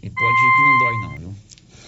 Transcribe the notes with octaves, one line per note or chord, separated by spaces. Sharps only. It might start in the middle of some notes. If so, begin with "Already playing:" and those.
C6